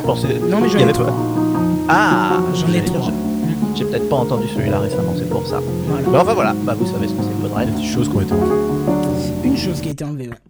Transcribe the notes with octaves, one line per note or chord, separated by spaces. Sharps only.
A#1 A#4
A#1 G#4
A#2 G#4
F3 F#4
A#1 F4
A#1 F#4
A#2 D#4
F3 D#4
F2 D#4
F2
D#3
F#3
F2 F#4
F2
D#3
F#3
D2
D2
D3
G#3
D2 G#4
D2 G#4
D3 A#4
G#3 A#4
F1
B4
F1
A#4
F2 B4
D3
F1 A#4
F1 G#4
F2
D3 G#4
F#3 F#4
G#1
G#2
D#3
F#3
G#1
G#2
D#3
D2
D2
D3
F#3
D2 G#4
F#4
D2 G#4
D3
F#3 D4
F1
F1
D#2
D3